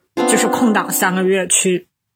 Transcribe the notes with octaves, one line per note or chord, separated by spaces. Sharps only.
B3 C4 D4 F4